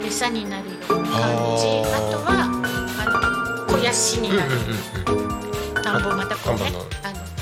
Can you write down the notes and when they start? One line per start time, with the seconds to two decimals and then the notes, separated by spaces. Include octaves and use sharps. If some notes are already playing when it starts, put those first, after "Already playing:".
Already playing: D2 C#3 G#3
0.90 D2 D3 F3 A3 D6
2.29 B2 F#3 B3 D6
2.64 F#6
2.99 F#6
3.07 F6
3.15 D6
3.23 F6
3.68 A2 F#3 A3
5.07 G#2 G#3 B3 D6
5.76 F#6
5.93 F6
6.11 D6